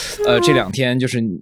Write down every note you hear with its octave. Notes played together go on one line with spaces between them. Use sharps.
G#4
F4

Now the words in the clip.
呃，这两天就是